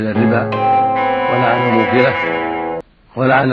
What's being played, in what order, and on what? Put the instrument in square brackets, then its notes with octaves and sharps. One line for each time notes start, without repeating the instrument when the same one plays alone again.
[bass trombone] C#2 [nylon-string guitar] A2 G#4
[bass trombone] F#1 [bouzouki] C4
[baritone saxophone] E3 [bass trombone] B3
[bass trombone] E2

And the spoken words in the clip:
الربا ولعن موكله ولعن